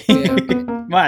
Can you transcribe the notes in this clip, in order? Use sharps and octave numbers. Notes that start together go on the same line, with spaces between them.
C4
C4
B3
A#3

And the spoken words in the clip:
أوكي أوكي. ما